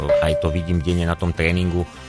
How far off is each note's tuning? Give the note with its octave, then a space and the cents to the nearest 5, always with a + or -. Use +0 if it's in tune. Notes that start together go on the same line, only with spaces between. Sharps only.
D5 -5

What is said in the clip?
aj to vidím denne na tom tréningu.